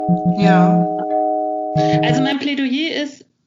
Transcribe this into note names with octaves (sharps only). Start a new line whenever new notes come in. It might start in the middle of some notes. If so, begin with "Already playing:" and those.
Already playing: D#4 G#4 D#5 F#5
F3
F3
F3 D#4 G#4 D#5 F#5
D#4 G#4 D#5 F#5
D#3 D#4 G#4 D#5 F#5
D#3
D#3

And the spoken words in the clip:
Ja. Also mein Plädoyer ist,